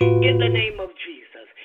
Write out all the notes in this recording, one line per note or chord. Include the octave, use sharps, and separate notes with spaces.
A2 F4 F#4 B4